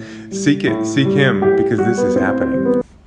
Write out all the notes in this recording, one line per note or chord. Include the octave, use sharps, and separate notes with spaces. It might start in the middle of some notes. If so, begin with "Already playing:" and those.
Already playing: A2
G3
A2
G3
A2 G4
G3 F#4
B3
A2 C4
C4
E3 G3
B3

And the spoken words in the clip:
seek it, seek Him because this is happening.